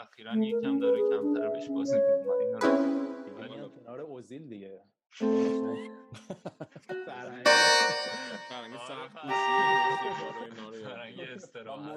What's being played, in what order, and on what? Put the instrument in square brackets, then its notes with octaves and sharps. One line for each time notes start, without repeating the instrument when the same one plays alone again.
[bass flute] A3
A#4
C#4
B4
G#4
D4
E5
C#4
C#5
B4
[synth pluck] C4 C#4 E4 G#4 B4
[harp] A3 C4 A4
F#4
[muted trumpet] F#4 [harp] A#4 C5 G5 [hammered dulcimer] D5
[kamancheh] G4 A#5